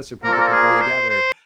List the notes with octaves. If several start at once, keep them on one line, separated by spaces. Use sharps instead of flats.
A#2 F3 A#3 A#4
A4
A#4
A4
G#4
C5
C5